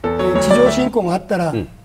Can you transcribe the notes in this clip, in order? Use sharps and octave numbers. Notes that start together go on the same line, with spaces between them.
E2 A4
F#3 C#5
D2 C#5
D2 D5
E5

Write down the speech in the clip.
地上侵攻があったら、うん、